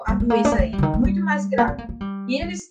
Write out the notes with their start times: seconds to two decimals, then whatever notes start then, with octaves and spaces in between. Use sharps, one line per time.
0.08 G3
0.20 A3
0.30 A#3
0.45 D4
0.52 A#3
0.59 A3
0.73 G3
0.78 D3
0.83 D#3
0.94 G3
1.04 G3
1.58 A#3
1.68 C4
1.78 A#3
1.89 A#3
2.01 G3
2.42 G3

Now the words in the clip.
a doença aí, muito mais grave. E eles